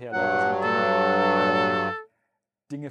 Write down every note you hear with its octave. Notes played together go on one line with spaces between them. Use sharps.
G2 F#3 F#5
A4